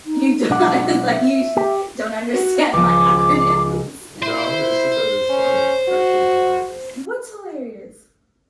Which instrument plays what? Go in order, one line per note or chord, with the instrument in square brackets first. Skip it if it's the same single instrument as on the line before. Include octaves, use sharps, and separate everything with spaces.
[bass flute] D#4
[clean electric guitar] B1 D4 F#5 [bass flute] G#3
[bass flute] E5
[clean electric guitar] G4
[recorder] F#4
[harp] C#2 F3 [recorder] D6
[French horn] E4 [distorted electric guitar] C5
[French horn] C#4
F#4